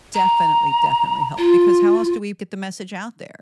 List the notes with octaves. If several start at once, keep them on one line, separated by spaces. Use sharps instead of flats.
A#5
F4